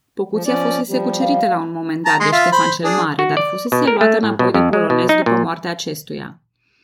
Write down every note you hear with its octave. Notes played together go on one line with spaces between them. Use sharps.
F3
F3 C#4 D5
F3 G3 G4
F5
A5 A#5
G#3 C6
F4 E5 F5
C5 B5
D4 G#4
F#4
D5
B2
A#4
A3
A2
B2
F2
G#3
B2
D#4
A#2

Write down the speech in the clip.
Pocuția fusese cucerită la un moment dat de Ștefan cel Mare, dar fusese luată înapoi de polonezi după moartea acestuia.